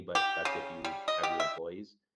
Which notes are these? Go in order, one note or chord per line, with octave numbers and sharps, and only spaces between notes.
G4
C#3
G3
D#5
G4
E5